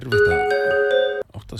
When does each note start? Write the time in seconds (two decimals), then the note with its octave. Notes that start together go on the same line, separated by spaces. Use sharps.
0.12 G#4 F#6
0.31 F#5
0.51 C#5 G6
0.71 G#4
0.91 C5